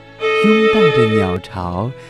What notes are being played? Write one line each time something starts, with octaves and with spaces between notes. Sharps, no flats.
A4 D#5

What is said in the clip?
拥抱着鸟巢